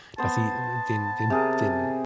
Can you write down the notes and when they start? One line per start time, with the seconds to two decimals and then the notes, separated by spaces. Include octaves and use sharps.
0.18 B3 C5 A5
1.30 C3 G#4 A#4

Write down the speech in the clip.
dass sie den, den, den